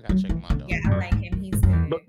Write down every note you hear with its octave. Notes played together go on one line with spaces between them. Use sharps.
F#3
E3
D3
E2
G#2
F#2
G#2
F#2
G#2
F#2
E2